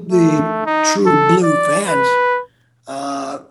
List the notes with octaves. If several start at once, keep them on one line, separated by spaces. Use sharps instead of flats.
A3
D#4
A4
D5
B4